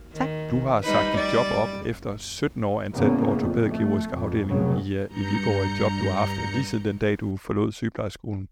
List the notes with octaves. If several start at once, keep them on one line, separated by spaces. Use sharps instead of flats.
D#3
G3 D#4 B4
G3 D5
E2 A2 C#3 A#3 C#4
F2
A3
F2
F1 A#1 C#3 F#3
G2 A#5 G6 C#7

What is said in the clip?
Tak. Du har sagt dit job op efter 17 år ansat på ortopædkirurgisk afdeling i, uh, i Viborg. Et job, du har haft lige siden den dag, du forlod sygeplejeskolen.